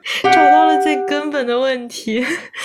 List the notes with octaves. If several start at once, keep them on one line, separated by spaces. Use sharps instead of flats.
G4 F#5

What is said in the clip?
找到了最根本的问题。